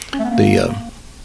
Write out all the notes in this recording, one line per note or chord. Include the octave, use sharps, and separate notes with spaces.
C#4
A3
B3
A#3